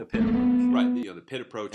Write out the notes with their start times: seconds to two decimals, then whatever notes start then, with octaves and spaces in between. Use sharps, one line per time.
0.14 A3
0.21 A#3
0.27 A3
0.33 B3